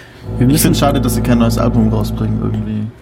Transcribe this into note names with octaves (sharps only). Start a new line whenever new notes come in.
A1 B2